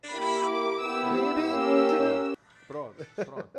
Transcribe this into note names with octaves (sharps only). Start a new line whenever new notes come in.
A#3 E4 G4 B5
D6
B3 E4 G4 E6
E6
A#3 C#4 G4